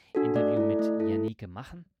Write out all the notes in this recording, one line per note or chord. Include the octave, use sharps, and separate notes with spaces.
D4 F#4 A4
A3 D5
E4 A4
A3
E4 A4